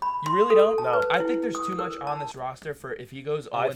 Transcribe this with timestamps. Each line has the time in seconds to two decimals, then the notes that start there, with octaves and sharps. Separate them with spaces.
0.02 B5
0.26 C6
0.50 A4
0.78 A5
0.93 B4
1.20 E4
1.55 D#6
1.79 A#4
2.07 A5